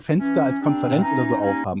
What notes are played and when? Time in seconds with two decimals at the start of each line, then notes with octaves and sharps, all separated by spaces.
0.19 E3 C#4
0.60 G3 A#3 C4 D4
1.01 E3 C#4 D#4
1.41 G3 A#3 C#4 D#4